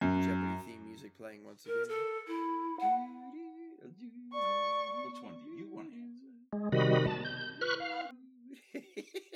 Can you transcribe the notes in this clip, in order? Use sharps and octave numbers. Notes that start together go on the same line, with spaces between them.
F#2
A#4
A4
E4
F#5
D5 C#6
G#3
C3 D#3 G3 F#4 D#5 B5
A5
G6
B4 C#6 F6 F#6
F5